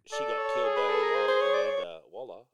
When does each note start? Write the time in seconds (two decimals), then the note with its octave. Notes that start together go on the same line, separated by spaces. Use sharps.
0.12 A4 D5
0.38 C#5
0.64 G#4
0.77 B4
0.89 A4
1.03 A#4
1.15 C5
1.28 C5
1.41 C#5
1.54 D5
1.66 C#5